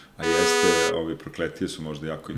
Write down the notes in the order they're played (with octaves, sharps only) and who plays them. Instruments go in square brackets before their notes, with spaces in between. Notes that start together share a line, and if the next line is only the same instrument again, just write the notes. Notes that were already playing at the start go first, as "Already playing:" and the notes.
[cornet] B3 [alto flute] G#4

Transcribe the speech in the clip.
a jeste, ove prokletije su možda jako mhm.